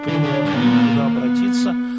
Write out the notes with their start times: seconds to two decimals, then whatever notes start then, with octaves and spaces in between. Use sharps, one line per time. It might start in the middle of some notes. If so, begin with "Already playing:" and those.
Already playing: D4
0.08 E3
0.24 C#3
0.45 G2
0.54 A#2 B3
0.85 A#3
1.16 B3